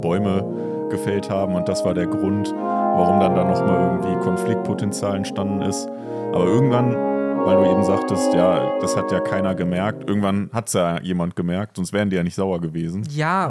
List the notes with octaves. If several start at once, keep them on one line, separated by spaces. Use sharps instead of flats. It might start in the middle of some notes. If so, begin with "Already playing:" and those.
Already playing: A#2 F3 G#3
C#3 G#3 D#4 A#4
C#3 G#3 D#4 G#4 D#5
A#2 G#3 D#4
G#3 C4 F4 C5
C3 F3 A#3 F4
F#3 A#3 F4 A#4
C#3 G#3 C4
A#3 C#4 G#4
A#2 G#3 D#4 A#4
C#3 G#3 C#4 G#4
C4 D#4 F#4 A#4 C#5
C4 D#4 G#4 C#5
G#3 D#4 F#4 A#4 C#5
C3 D#3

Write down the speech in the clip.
Bäume gefällt haben und das war der Grund, warum dann da nochmal irgendwie Konfliktpotenzial entstanden ist. Aber irgendwann, weil du eben sagtest, ja, das hat ja keiner gemerkt, irgendwann hat es ja jemand gemerkt, sonst wären die ja nicht sauer gewesen. Ja,